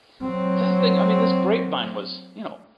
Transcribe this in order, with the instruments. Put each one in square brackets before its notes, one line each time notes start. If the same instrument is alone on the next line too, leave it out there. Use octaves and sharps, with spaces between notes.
[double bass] F#3 C4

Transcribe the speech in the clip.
So this thing, I mean, this grapevine was, you know,